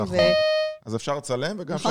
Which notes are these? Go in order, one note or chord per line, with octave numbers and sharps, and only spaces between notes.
D#5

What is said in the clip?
נכון. ו... אז אפשר לצלם וגם נכון.